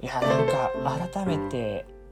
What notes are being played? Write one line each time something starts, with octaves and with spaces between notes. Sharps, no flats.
C3 A3 D5
C5
A4
C5
C3 A3
G2 G3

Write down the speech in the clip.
いやなんか改めて